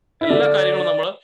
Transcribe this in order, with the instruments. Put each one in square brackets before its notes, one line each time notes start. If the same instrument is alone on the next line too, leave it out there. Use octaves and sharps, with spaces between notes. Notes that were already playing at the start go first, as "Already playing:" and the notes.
[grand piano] E4 [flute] E5
[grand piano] D3 D4 [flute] D5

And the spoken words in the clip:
എല്ലാ കാര്യങ്ങളും നമ്മൾ